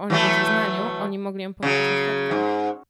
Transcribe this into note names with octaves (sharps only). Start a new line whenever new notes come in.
E3 F#3 A3
C#3 F#3
G#2